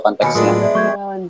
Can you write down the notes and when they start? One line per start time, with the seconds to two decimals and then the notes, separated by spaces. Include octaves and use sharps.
0.22 D#2 B2 G#5 B5 C#7
0.35 A2 F#3 G#3 B3 D4 F4 A#4 D#6
0.62 D5 E5
0.75 F#3 A3 C#6 G6 G#6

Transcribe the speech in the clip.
konteksnya lawan